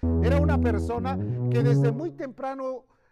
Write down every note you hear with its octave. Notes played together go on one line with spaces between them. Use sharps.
E2
F#2
G#2
B2
C#3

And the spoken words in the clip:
era una persona que desde muy temprano